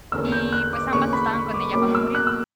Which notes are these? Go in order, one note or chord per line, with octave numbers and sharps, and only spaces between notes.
E2 D3 A#3 C#4 E6
G6
F#6
D6
E2 D3 A#3 C#4 C#6
B5
C#6
D6
B2 F#3 A#3 C#4 D6
E6
F#6
E6